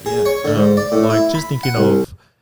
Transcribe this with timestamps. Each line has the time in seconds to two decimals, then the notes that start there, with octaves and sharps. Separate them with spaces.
0.06 G#4
0.26 C#5
0.45 D3
0.56 G#2
0.77 D5
0.92 A2
1.10 E4
1.35 B5
1.63 F#5
1.77 C2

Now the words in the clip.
Yeah. Um, like just thinking of